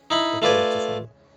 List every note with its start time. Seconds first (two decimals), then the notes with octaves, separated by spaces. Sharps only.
0.10 D#4 E4 B5
0.42 A3 F4 B4 D5 G#5